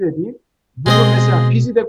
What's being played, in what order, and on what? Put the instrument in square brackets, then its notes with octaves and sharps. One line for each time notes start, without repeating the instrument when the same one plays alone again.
[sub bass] B2 [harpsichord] G#3 C4 D#5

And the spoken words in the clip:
de değil. Bunu mesela Fizi'de